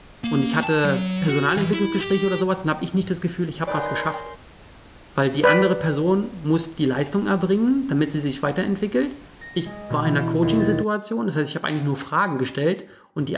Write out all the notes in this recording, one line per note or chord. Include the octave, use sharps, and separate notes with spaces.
A#3
A5
F#3
F#4
E3
E4
G4
D#4 A#4 B4 C#5 D5 G#5 C6 G6
B4 D5
A#6
G#3
B2
E3
D#2
A6